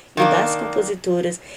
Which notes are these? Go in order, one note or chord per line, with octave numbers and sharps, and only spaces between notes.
D#3 A#3 D4